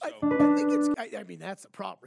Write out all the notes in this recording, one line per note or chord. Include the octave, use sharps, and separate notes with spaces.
D4
B4
D4